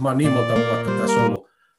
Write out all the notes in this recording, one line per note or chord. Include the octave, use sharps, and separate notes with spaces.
A#2 D5
A#3
G3 C5
A#4
A#2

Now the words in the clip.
Mä oon niin monta vuotta tässä ollut